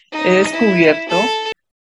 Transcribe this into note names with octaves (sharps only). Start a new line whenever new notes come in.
D#4
E4
A4